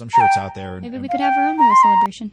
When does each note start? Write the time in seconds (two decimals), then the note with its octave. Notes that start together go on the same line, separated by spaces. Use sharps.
0.14 A#5
0.20 G5
1.09 F5
1.20 G5
1.59 A#5
1.70 C6
1.83 A#5